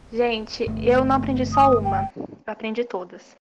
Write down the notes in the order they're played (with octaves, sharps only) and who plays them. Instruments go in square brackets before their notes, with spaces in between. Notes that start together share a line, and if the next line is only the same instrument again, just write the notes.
[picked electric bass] G1 A3
[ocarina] D#6
G5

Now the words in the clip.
Gente, eu não aprendi só uma, eu aprendi todas.